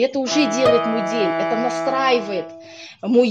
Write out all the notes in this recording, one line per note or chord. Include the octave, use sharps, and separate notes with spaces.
E3
D#5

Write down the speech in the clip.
это уже делает мой день, это настраивает мой